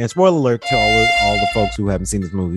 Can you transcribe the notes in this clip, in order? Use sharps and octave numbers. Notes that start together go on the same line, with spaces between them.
F5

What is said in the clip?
And spoiler alert to all of, all the folks who haven't seen this movie.